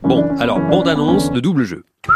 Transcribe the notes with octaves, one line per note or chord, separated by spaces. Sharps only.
F#2 C#3 E3 C#4
D4
C#4
B3
F#2 C#3 E3 C#4
D4
C#4
B3
E2 D3 C#4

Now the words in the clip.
Bon, alors bande annonce de double jeu.